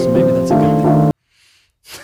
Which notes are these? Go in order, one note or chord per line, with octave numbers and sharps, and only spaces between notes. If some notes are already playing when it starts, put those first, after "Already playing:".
Already playing: C3 F3 C4
C3 F3 C4
D#3 A3 D4 F4
D#3 A3 D4 F4